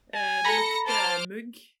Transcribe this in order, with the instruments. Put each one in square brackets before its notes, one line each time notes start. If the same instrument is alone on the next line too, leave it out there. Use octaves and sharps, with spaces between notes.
[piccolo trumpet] G#5
[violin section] A4 A#6 C#7 [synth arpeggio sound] A#5 B5
[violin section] C5 D6 F6 [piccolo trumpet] A5